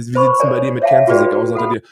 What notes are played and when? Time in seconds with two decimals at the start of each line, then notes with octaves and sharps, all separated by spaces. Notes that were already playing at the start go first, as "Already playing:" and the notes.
0.15 C5 B5 C#6
0.39 A4 A#4 C#5 D5 G#5
0.82 C#5 E5 F5 G5 A5
1.07 F4 F#4 G#4 B4 D5 G5
1.55 A4 F#5 B5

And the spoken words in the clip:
sieht's denn bei dir mit Kernphysik aus, sagt er dir,